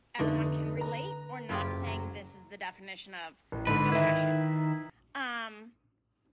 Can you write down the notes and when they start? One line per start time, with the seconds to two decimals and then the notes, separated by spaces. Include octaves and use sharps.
0.19 F1 D3 A3 D4 D#4 B4
0.77 B4 A#5
1.49 F#1 E4 F4 G4
1.87 F#3
3.52 A1
3.67 G#2 D3 B4
3.92 D#3 E4 B4 E5